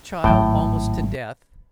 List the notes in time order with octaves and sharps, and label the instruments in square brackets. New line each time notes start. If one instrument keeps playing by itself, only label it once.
[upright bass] G#1 F#3 [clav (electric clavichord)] A2 G5